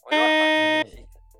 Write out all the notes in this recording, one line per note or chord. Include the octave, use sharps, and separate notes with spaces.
D#4